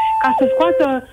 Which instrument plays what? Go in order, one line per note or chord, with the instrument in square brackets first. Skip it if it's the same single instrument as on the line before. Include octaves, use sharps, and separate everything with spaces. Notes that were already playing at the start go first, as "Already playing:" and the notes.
Already playing: [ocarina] A5
C5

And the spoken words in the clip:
ca să scoată